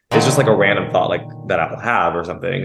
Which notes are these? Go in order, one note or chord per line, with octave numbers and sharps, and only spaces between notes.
A#2 D3 D#3 F#3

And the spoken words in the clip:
It's just like a random thought like that I'll have or something.